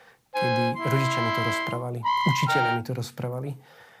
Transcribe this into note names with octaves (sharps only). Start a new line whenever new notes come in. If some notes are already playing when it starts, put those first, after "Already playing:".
C5 G#5
E4 C6
B5 C6
G5 A#5 F6